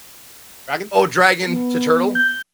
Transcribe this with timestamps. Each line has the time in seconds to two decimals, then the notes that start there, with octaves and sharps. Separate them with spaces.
1.46 B3
2.15 G6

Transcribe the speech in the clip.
Dragon? Oh, dragon to turtle.